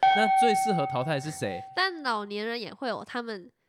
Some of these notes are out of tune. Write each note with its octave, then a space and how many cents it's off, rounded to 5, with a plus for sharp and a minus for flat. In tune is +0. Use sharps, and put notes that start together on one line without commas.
G5 -35